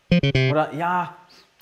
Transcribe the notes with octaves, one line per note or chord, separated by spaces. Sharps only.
F3
C#3
C3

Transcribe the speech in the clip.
Oder ja,